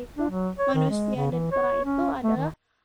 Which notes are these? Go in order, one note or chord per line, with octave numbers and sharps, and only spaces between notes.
D4
F#3
C#5
D#3
G#3
C#3
E3
C#5
C#4
A3
D#3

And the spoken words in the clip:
itu, manusia dan kera itu adalah